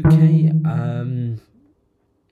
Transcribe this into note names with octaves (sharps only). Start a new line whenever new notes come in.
D#3 E3